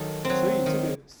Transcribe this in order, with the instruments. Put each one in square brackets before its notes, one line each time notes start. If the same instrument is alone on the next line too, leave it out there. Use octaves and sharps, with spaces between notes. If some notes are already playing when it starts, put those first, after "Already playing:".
Already playing: [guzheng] D#3 F#3 A4
C4
F#3
D#3